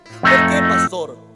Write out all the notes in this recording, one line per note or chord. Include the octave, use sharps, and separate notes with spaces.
F2 A3 D#4